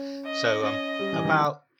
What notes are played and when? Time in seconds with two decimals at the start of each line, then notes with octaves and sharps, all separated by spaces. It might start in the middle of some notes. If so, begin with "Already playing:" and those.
Already playing: C#4
0.25 D#5
0.62 C#4 D#5
0.99 G3
1.13 E3
1.25 D#3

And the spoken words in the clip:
so um about